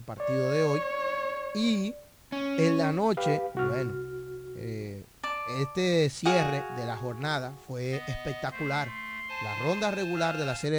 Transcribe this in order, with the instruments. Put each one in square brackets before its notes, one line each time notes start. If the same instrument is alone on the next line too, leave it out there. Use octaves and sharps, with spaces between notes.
[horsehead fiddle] C#5 [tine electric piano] D5
[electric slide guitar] C#4
[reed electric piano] G4 B4 F5
C2 F#4 F6
[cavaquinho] D5 A5
F#4 G#4 F5 F#5
[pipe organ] B3 D#5
[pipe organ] A3 [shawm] C5
[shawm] C6
[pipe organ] C5 G#5 A5
[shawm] F5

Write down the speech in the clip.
partido de hoy. Y en la noche, bueno, eh, este cierre de la jornada fue espectacular. La ronda regular de la Serie